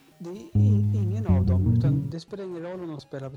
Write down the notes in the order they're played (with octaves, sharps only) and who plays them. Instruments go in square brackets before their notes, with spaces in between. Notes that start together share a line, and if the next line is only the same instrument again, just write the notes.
[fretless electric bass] G#2
F#2
F#2
A#2
C#3